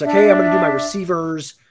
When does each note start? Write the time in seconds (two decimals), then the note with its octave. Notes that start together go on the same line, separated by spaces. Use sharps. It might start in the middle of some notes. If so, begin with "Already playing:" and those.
0.04 D4 E5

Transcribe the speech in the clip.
Like, hey, I'm going to do my receivers,